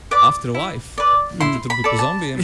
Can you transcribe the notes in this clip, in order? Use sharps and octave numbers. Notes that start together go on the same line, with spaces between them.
B4 D5 D6
E4
B4 D5
E4 C6
B5
A4 D5
A5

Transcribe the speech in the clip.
Afterlife. Mm. Tad tur būtu par zombijiem.